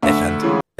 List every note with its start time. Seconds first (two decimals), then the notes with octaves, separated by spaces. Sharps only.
0.02 D2 E5
0.42 C#3 E3 G#3